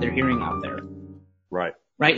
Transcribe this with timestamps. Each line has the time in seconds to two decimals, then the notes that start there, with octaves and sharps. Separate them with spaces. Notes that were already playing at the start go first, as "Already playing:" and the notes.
Already playing: E2 C#3 F#3
0.22 D#6
0.32 D6
0.41 C#6
0.51 F#2 D3 G3 D6
0.67 D#6